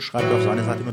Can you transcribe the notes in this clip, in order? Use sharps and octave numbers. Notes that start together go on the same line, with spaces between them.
A2 E3 F#3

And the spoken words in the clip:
schreibt auf seine Seite nur